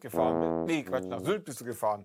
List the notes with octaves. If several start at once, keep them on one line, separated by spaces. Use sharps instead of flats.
E2
F#2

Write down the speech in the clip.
gefahren bist. Nee, Quatsch, nach Sylt bist du gefahren.